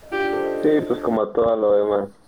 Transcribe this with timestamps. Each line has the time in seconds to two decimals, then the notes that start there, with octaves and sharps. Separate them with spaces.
0.11 D4 F4 G4
0.22 D4 F4
0.33 A4 C5
0.44 C5 D#5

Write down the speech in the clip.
Sí, pues como todo lo demás.